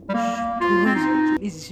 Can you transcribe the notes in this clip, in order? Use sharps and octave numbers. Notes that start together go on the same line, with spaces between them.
G3
A#3
A#3
F4
C4
D#4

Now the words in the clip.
gostoso aqueles